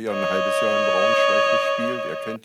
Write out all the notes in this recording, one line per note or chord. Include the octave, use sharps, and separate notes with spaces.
C#5 D#5